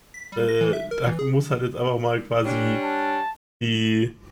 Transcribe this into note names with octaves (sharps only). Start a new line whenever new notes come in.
B6
G3
A#6
E3
E5
A#4
E3
G#4
G3 C#4 D4
A5